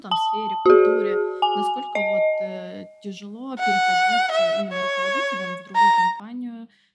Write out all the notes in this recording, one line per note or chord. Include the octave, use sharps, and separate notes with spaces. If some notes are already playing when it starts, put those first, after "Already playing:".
A5
F#4 G#4
G#5
D#5
F#5
E5
C#5
A#5